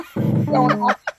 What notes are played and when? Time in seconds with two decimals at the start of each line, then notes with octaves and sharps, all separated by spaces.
0.16 A2 C3 D#3 E3 G3
0.47 D3 G#3 D4
0.73 G#3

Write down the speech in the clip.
going off.